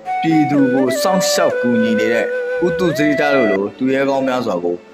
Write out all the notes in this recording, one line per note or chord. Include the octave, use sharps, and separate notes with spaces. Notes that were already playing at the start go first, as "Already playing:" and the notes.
F#5
F#5
D5
B4
D5
E5
D5
B4
E5